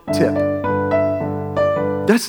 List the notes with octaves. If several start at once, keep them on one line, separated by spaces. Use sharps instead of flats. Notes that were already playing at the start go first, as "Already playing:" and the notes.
G2 D3 E5
D5
G2 D3 B4
E5
G2 D3
D5
G2 D3 B4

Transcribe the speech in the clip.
tip. That's